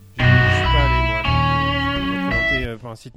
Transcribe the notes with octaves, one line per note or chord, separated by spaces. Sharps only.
F#2 B2 D#3 F#4
F#2 D3
B1 E5 B5
D#2 A#2 C#4
F#3
A1 E5